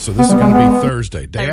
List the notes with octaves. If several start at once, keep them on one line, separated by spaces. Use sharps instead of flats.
B3
G3
G#3
B3